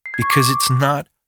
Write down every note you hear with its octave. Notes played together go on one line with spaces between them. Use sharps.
C7
G#6
C#6
D6